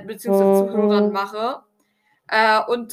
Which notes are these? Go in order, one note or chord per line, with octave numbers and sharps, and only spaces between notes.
G3
G#3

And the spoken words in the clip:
beziehungsweise Zuhörern mache. Äh, und